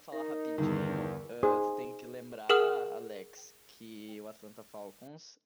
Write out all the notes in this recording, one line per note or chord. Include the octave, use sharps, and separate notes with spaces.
D#4 A#4
E2 G2 D3 D#3
D#4 G#4 C5 D#6
G#4 A#4 F#5 D#6 F6